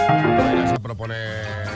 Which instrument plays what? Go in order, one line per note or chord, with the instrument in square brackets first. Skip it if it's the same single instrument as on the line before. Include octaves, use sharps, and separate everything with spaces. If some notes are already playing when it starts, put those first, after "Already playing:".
Already playing: [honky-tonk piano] G#3 F5 G#5
D#3
A#2
C4
F3